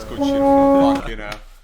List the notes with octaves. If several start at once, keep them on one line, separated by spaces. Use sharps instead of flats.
C#4